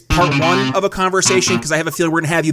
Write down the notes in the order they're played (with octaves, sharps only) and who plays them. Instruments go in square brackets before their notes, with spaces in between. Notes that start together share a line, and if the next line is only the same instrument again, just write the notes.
[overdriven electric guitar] D#3
D3
C#3
C3
B2
A#2